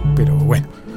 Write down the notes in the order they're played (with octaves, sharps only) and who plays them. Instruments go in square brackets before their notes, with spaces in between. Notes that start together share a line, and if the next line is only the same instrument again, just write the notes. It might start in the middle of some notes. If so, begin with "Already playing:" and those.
[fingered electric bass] D3